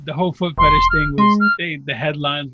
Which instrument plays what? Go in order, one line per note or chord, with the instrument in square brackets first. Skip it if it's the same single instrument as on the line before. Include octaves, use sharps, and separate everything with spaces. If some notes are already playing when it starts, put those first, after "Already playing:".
[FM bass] E1 [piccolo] C6
[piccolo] F6
[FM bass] G#3 [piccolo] C6
[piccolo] F6